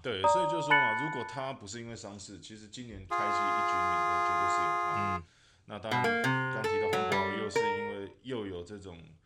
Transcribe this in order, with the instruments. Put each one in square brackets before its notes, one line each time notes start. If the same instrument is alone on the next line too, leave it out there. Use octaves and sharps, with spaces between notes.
[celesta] D5 A#5 D#6
A5 B5 F#6 A6 C#7 F#7
[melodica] F4 G#4
[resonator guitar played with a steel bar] B2
A#3
C3
A4
F#3
G3
A#4